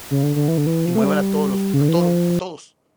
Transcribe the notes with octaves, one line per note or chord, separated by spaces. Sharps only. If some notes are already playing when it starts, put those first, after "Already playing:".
C#3
D3
D3
E3
D3
E3
F3
A3
G3
C#3
D3
E3
F3